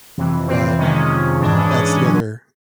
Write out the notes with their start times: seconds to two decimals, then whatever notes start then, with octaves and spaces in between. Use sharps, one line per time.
0.18 F2 C3 E3
0.47 F2 C3 E3 C4
0.78 F2 C3 D#3 G#3 C#4
0.93 C#4
1.09 F2 C3 D#3 G#3
1.41 G#2 E3 G#3 D4
1.56 C#4
1.71 G#2 E3 G#3 C#4
1.87 C#4
2.02 D3 F#3